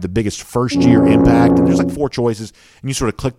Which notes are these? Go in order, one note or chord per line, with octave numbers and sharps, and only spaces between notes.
F2 B2 C#4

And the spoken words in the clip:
the biggest first year impact, and there's like four choices, and you sort of click